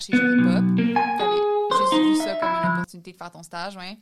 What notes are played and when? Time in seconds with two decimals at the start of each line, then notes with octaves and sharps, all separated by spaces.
0.13 B3
0.39 B1
0.78 A#3
0.96 G#5
1.19 G#4
1.71 C5
1.92 D#4
2.20 E5
2.42 E4
2.64 F3